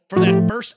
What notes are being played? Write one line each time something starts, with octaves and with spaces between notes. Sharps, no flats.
A2 F3 A3 F#4
G4